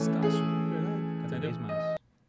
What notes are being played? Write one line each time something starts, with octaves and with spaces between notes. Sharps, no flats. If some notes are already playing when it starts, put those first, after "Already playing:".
Already playing: E3 A3 C#4 A4
G#4
D#5